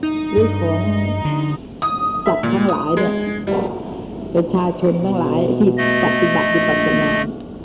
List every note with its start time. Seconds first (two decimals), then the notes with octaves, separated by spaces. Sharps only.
0.03 D#4
0.37 G2
1.25 D3
1.82 D#6
2.26 E5
2.43 A#2
2.69 D#6
2.97 G#3
3.47 G3
5.03 B2
5.77 A3 D#5
6.59 A#1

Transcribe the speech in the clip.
หรือของสัตว์ทั้งหลายเนี่ยประชาชนทั้งหลายที่ปฏิบัติวิปัสสนา